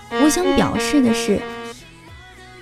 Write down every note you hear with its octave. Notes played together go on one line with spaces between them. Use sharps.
A#3
C#4
A#3
A#3
A#3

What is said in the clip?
我想表示的是，